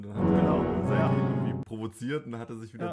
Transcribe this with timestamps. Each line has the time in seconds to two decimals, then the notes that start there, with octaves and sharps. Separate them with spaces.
0.16 F#1 E2 E3 F#3
0.83 G1 C3 F#3 G#3 C#4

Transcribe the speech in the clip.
Dann hat ja genau, äh, Selke ja. ihn irgendwie provoziert und dann hat er sich wieder ja.